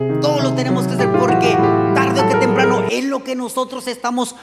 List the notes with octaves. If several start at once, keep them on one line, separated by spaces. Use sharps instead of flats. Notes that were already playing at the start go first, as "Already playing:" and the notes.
Already playing: C3 G#4
D#3
C3
F#3
A2 G4
F4
E3 F#4
G4
F#4
A2
G4
G3
F#3 A4
A#4
F#3 G#4
A#4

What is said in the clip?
Todos lo tenemos que hacer porque tarde o que temprano es lo que nosotros estamos